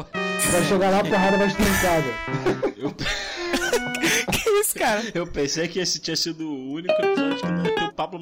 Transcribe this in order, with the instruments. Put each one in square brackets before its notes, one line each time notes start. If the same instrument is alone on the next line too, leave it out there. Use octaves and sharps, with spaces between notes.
[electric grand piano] F#3 G4 [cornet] D#5
[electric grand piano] G#2 G3 D4
[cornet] A5
E4
[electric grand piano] C3
[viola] F4
B3 F#5
[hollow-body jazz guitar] D#5
G4
C#4
B4
F2
A4
G#4